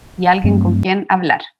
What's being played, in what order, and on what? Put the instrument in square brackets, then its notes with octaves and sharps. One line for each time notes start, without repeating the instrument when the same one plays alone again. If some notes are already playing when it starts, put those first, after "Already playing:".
[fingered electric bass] G2 F#3 A3 C4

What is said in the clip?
y alguien con quien hablar.